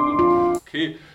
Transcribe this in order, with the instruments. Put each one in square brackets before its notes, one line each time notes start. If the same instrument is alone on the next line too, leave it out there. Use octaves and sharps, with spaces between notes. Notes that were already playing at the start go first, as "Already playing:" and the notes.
Already playing: [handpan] D4 [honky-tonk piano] C6 D6
[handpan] F4